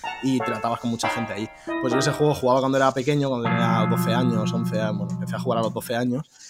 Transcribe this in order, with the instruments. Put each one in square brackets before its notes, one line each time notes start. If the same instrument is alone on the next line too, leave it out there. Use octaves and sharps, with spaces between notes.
[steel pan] F#5 A5 A#5
A4 C#5 F5 F#5
D#4 C#5 F5 G5 A5 B5
E4 D#5
D4 D#4 G4 A#4 D#5 E5
[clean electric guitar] B2 F3 F#3 F4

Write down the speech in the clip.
y tratabas con mucha gente ahí. Pues yo ese juego jugaba cuando era pequeño, cuando tenía 12 años, 11 años, bueno, empecé a jugar a los 12 años